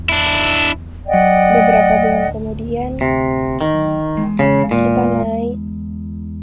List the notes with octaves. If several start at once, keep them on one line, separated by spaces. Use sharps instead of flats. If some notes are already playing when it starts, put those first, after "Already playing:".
D4 E4
D5 D#5 F#5 G5
C3
D#3
C#3
A#2